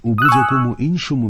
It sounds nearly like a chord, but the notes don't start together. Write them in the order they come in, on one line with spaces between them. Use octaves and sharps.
D#6 F#6 E6 C#6 G#5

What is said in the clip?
у будь-якому іншому